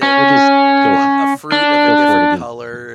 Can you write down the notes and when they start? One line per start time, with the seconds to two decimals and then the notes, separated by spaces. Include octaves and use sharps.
0.03 C#4
1.52 D4